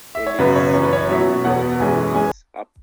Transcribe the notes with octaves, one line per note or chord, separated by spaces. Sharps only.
E5
C#5
F#2 C#3 F#3 B3 B4
C#5
F#2 E3 C#4 C#5
B4
C#5
B2 F#3 C#4 E5
E2 B2 B3 F#5
F#2 E3 G#3 C#4 G#5
G#3 C#4 G#5